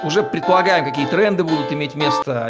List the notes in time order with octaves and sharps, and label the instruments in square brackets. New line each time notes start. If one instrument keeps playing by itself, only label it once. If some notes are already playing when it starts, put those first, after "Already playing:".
Already playing: [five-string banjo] F3 A3 D4 F4 [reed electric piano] E5 G5
[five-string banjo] F3 A3 D4 F4 [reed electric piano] F5 A5
[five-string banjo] E3 A3 D4 A4 C5
E3 A3 D4 A4 C5
[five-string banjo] A3 D4 A4 C5 [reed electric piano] A#5 D6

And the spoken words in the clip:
уже предполагаем, какие тренды будут иметь место.